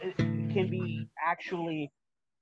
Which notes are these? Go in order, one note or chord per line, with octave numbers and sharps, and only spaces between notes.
A2 D3 E3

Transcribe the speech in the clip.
can be actually